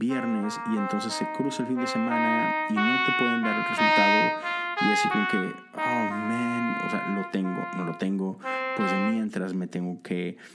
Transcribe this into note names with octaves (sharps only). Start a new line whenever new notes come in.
C4
A#3
C4
D#4
C4
D#4
F#4
F4
D#4
F4
G#4
F#4
D#4
F4
F4
C4
C4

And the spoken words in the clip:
viernes, y entonces se cruza el fin de semana y no te pueden dar el resultado, y así como que, oh man, o sea, lo tengo, no lo tengo, pues mientras me tengo que,